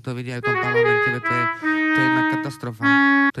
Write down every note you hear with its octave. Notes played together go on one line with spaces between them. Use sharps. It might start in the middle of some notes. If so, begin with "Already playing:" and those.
G#4
F#4
G#4
A#4
G#4
E4
D#4
C#4